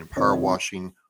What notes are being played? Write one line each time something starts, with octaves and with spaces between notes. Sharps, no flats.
F2 C3 D#3 C#5 D#5